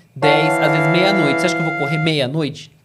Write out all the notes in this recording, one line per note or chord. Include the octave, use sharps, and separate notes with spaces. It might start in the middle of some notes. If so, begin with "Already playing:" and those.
E3 C#5 F5 F#5 A5